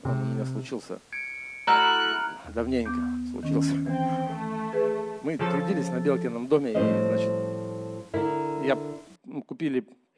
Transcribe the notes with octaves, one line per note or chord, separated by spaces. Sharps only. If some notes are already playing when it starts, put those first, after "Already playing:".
C3
G#6 C#7 D7
A3 E4 F#4 A#5 F6 F#6
D#2
B3 D6 G6
D#3 C#4
E3 C4 G5
A3
G#4 B4
C#3 F3 A4 A6
A2 F3 G3 G#3 C4 D#5
D3 E4 A#4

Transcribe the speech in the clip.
Он у меня случился давненько случился. Мы трудились на Белкином доме, и, значит, я ну, купили